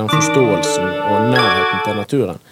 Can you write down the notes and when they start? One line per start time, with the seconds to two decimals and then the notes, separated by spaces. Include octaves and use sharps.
0.09 D#3 D4 D6
0.65 A4
1.36 F#4 D6 G#6